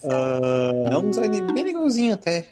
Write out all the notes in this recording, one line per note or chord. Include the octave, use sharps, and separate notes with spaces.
D5 G#5
B2 B3 C4 F#4
D4 D#4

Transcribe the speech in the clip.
Uh, é um design bem legalzinho até.